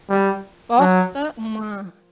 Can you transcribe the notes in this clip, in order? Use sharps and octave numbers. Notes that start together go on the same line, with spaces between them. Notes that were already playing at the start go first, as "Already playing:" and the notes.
G3
F#3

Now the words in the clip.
porta, uma.